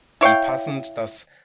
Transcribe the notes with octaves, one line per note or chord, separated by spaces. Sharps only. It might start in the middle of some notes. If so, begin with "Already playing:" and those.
E4 C#5 F5 G5